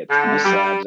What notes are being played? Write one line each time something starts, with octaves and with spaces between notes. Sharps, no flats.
D3
G3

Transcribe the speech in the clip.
a ton yeah. of slabs